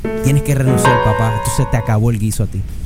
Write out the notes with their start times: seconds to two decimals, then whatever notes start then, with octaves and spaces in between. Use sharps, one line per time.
0.05 A3
0.67 B2 F#3 G#3
0.85 B4 C#5 A5 A#5 C6 G6